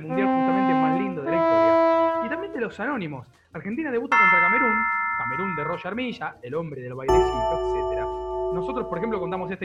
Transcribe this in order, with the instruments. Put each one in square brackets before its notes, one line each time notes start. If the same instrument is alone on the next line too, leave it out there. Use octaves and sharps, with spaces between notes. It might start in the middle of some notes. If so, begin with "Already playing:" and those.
[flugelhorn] C4
E4
[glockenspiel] A#5 C#6 E6 F6 A6 C7
[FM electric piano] A1 F#4 E5 A5 D6